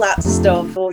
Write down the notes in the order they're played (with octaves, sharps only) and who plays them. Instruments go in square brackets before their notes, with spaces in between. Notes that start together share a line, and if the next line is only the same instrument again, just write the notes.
[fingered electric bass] E2
[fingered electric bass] F2 [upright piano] C3 F3 A3 D4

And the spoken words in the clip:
that stuff or